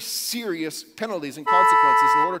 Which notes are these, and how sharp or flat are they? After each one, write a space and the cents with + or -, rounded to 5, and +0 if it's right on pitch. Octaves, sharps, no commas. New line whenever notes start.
A4 +0 B5 +0